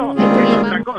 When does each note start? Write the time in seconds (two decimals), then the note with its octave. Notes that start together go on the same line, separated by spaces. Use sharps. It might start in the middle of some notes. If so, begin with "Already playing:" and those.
Already playing: C#4
0.16 D#3 G3 G#3 C4 F4 G#4
0.31 A#3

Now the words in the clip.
el problema,